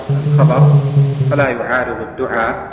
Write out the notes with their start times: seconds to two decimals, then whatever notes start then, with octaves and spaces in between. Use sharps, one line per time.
0.09 C#3
0.26 D3
0.40 D#3
0.57 D3
0.73 C#3
0.96 C#3
1.20 C3